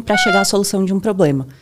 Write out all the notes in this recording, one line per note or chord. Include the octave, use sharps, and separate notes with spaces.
F#5
F5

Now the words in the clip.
para chegar à solução de um problema.